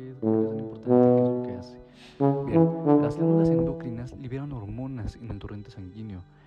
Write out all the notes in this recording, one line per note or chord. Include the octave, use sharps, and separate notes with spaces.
A2
B2
C#3
E3
D3
E3